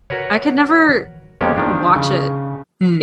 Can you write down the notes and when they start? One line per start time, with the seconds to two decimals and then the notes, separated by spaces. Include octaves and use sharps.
0.10 F#4 A#4 B4 C#5
1.41 F2 G#3 A#3 B3 C#4 G4
1.57 D#3 F3 D4
1.96 C#3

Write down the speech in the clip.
I could never watch it Hmm.